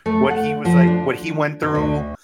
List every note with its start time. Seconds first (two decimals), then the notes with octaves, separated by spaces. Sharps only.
0.06 A3
0.30 F#5
0.65 F3
0.87 D4
1.62 B2
1.75 D2